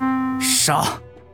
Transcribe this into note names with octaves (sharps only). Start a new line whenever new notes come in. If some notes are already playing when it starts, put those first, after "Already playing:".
Already playing: C4